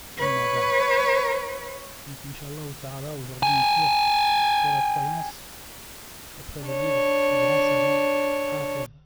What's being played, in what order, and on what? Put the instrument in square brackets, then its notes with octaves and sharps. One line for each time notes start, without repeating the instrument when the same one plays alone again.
[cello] B4 C#5
[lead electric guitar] G5 G#5
[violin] D4 C#5